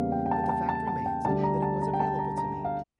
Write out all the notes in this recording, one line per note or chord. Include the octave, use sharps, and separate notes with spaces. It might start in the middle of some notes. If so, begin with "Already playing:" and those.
Already playing: E2 C#3 G3 A#3 F5
G5
G5
A5
G5
A5
A5
A5
G5
D2 D3 G3 A5
A#5
A5
A#5
G5
A5
A#5
A#5
F5